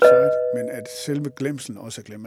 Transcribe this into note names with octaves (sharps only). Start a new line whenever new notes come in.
B4 D#5